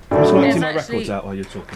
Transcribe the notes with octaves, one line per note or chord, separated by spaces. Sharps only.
A2 F#3 A3 D4 E4 A4
C#4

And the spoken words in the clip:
I'm just going to It's empty my actually- records out while you're talking.